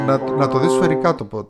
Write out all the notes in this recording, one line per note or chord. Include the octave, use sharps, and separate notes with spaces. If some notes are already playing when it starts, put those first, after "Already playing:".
Already playing: A2
C3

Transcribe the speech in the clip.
να, να το δεις σφαιρικά το,